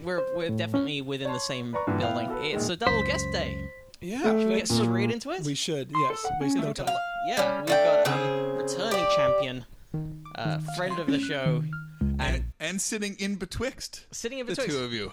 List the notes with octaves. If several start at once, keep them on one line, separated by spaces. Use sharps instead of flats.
C5
A2
C#4
C#5 A5 C6
B4 D5 A#5 C#6
G2 A#2 D3 E3
B3 E4 F5 G5 F7
F#4 A4 B4
A#1 D#3 G#3
C#2 F#2 C5 B6
A3
A#2
C6
A4
F#5
C#4
A3
F5
G3 C#4
A3 D4 G5
C#3 C4 G#4
G4 D5
D#3
D6
D#3
F5
C6
C#4
F#6
D#3
F6
C#2
A#1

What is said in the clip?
we're we're definitely within the same building. It's a double guest day. yeah. Should we get for- straight into it? We should, yes. Waste no we've got time. yeah, we've got um returning champion, uh, friend of the show, and, and, and sitting in betwixt sitting in betwixt the two of you.